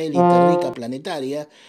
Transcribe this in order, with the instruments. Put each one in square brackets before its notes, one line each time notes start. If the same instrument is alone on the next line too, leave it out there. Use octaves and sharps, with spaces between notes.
[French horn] F3